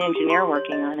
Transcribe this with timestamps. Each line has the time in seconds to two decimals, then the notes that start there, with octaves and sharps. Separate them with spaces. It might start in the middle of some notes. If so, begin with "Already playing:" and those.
0.01 D#6
0.15 G4
0.30 C6
0.55 C#5
0.72 D#5